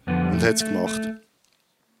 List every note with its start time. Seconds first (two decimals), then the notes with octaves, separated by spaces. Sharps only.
0.07 F2 D3 F3 B3
0.23 G3
0.34 A3
0.60 A3
0.87 A3